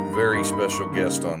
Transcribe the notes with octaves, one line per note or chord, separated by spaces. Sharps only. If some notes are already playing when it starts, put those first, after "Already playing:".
Already playing: G2 G3 A#3 D#4 A#5
B5
G2 G3 A#3 D#4 C#6
B5
C#6
C#3 G3 A#3 D#4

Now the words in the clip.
very special guests on